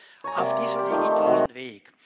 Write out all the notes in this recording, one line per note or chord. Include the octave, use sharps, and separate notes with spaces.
C#5 G#5 A#5
C3 A#3 G4 D5
G4 A#4
D#3 F3 A3
C3 F#3 G#3 F#4